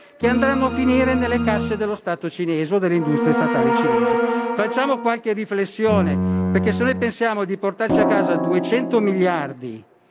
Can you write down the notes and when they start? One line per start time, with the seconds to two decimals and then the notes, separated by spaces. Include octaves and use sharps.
0.21 E2 A#3 D#6 F6
2.99 A#3 B3 A#4
5.87 F#2
7.89 F3 C4 C#4 D#4 E4 F#4